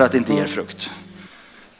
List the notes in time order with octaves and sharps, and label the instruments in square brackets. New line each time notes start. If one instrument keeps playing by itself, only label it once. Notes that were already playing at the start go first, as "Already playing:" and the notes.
Already playing: [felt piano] G2 F3
[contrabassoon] D3